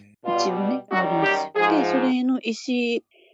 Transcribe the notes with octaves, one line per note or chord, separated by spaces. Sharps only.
B2 G3 F4
F#2 D#3 G3 F#4
G4
G#2 F3 G#4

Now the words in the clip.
一応ね、あるんですよ。で、それの石、